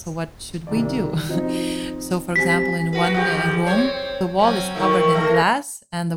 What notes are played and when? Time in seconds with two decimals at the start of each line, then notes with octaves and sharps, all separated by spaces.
0.67 C2 D#3 D5
1.29 F3 C4 D#4
2.36 G3 C4 G#5 B6
2.93 F#4 B4
3.14 E2 F3 G4
3.66 C4 C5 C#5
4.39 F#3 C4 C#4
4.75 D#3 F3 A3
5.12 A3 A#3